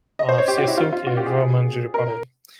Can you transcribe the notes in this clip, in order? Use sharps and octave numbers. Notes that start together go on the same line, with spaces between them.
D#5
C5
C#5
G4
F#4
E4
F4
F4
F#4
G4
G#4
A#4